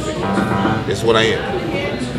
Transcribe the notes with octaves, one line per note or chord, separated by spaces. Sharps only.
G2
A2
G2
A2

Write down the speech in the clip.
for you. This is what I am.